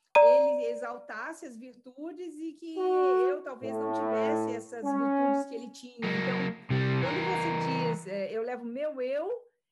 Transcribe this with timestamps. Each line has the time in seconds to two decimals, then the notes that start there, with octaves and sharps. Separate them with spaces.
0.15 D5 A#5 D#7
2.78 F#4
3.64 A2
4.85 C#4
6.03 F#3 A#3
6.70 C3 G3
7.02 E3 A#4